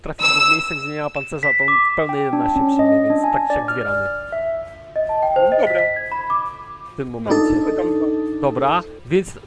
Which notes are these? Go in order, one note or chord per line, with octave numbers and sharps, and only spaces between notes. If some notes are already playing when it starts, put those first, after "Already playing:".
E6
E7
B6
D6
G5
D4
C#4
D#5
D4
G#5
D5
F6
E5
D#5
A5
G5
C5
D#5
B6
B6
G#6
B5
D6
D4 D#4 A4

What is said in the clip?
trafić go w miejsce, gdzie nie ma pancerza, to on w pełne 11 przyjmie, więc tak jak dwie rany Dobra, w tym momencie. no, dwa. Dobra, więc